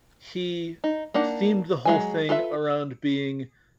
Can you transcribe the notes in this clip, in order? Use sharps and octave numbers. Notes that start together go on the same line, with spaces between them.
D#4
A#3 D4 D#4 F#5
F#3 G#3 G#5
F4 A4 B4 E5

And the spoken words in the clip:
he themed the whole thing around being